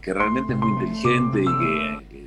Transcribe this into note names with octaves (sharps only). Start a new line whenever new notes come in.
A3 C6
C3
C6
A3
C3 D6
C3
E6
A3